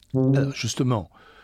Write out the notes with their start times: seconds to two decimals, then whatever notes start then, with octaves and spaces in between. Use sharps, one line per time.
0.14 C3
0.28 C#3